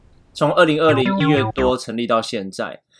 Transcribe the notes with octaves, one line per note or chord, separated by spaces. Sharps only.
A#2
G3
D#3
A2
C2